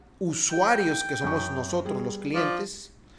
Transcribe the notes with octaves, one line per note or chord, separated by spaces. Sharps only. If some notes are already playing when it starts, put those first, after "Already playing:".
G5
F#2 C#6
G3 G#4
F3 D5